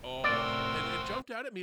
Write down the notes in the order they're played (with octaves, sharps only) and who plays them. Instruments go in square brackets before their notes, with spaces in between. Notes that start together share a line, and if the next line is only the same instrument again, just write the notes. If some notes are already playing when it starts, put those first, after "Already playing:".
[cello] A2 C3 [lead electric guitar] C4 F#4 [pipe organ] A#4 C6 E6 [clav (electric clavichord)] D5